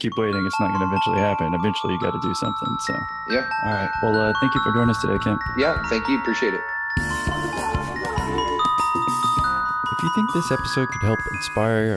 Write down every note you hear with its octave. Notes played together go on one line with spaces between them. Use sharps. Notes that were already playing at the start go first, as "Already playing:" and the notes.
C#6
F6
A5
C6
A5
D7
D7
D6
D6
E6
E6
E6
E6
A#6
A#6
G6
A5
F#6
A5
F#6
C#6
E6
E6
E6
E6
A#6
F6
A#5
A#5
A6
A6
A6
A6
C6
C6
G#5
C6
A#6
B5
B5
D#6
A#5
D#6
D#6
F#6
B5
B5
B5
D6
G#6
G#6
C7
G#6
D#7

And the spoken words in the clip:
keep waiting, it's not going to eventually happen. Eventually, you got to do something. So, yeah. All right. Well, uh, thank you for joining us today, Kent. Yeah, thank you. Appreciate it. If you think this episode could help inspire